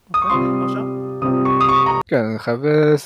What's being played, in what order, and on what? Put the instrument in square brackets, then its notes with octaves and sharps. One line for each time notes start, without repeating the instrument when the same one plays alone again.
[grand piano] D#6
C#6
[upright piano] C3 G3 C4 F4 [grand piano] C6
[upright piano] C3 G3 C4 F4 [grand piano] D#6
[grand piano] C#6
D#6
C#6
A#5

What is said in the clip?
אוקיי, אושר? כן, אני חייב,